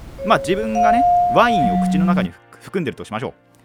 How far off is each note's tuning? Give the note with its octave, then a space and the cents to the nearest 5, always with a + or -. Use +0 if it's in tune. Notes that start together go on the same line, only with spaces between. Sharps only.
C#5 -25
F5 +20
F#3 +5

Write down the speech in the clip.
まあ自分がねワインを口の中に含んでるとしましょう。